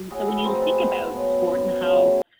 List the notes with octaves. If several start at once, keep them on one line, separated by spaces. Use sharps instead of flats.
A2 F#4 G#4
A4 B4
F3 G#3 C4 A#4 C5
A4 B4
B2
F#3 B3
F#2
C#3 F#3 A3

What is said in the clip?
And so when you think about sport and how